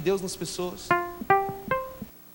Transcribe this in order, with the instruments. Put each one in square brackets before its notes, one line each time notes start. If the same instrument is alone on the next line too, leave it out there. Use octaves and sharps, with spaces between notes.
[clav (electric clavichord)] F4
G4
C5